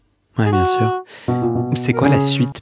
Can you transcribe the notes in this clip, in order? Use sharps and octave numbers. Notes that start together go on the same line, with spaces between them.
G#4
F#4
B2
A#2
B2
A#4
C#3 G#4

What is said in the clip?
Ouais, bien sûr. C'est quoi la suite?